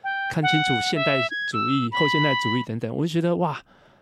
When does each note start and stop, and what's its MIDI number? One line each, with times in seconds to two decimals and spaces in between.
0.04 0.30 79
0.43 0.94 78
0.95 1.30 76
1.30 1.50 92
1.53 1.86 88
1.92 2.62 83